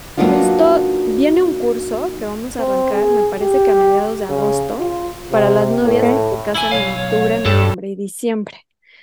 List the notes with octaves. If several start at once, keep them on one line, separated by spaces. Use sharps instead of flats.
F#3 A#3 B3 D4 D#4 F4
C4
G#4
G4
C#3
F4
C3
A2
E4 G#5
B1 C#5 F5
G2 G3 A4